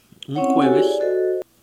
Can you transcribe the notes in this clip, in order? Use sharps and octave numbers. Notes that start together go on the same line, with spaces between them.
C4 C#4 E4 C#5 F#5
E4 F#4 G4 A4 C#5 G#5
G#4 D5
F#4 A4 C5 D#5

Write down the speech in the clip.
un jueves